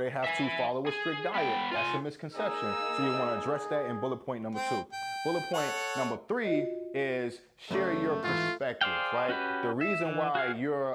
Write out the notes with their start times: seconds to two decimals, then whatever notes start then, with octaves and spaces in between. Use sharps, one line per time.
0.24 E5 G#5
0.87 G#4
1.34 B3 G5
1.72 F4 G#5
2.34 A#3 D#4 G#4 E6
4.55 C4 G5
4.93 G5
5.54 A4 C#5 F#5
6.45 F4 F#4 D#5
7.71 F#2 C#3 A3 D5
8.23 G#2 E3 F4
8.81 G#4 C5 D5 F5 G5
9.29 C#4 F#4 G4 B4
9.81 E5
10.05 E3
10.35 F#4 G#4 F5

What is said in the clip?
they have to follow a strict diet. That's a misconception. So you want to address that in bullet point number two. Bullet point number three is share your perspective, right? The reason why you're